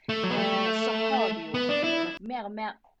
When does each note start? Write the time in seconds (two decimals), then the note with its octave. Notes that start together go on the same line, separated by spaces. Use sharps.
0.09 A3
0.23 F#3
0.31 B3
0.38 A3
1.54 B3
1.69 D4
1.84 E4